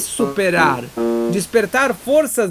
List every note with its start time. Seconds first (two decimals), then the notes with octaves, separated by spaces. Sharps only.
0.18 C#3
0.57 F2
0.96 A#2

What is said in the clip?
superar, despertar forças